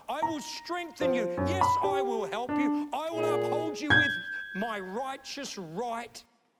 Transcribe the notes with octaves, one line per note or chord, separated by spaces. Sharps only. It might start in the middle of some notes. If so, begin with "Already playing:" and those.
A#5
F3
F#2
B5
G4
D4
A#2 G#4
G6 G#6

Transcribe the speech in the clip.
I will strengthen you. Yes, I will help you. I will uphold you with my righteous right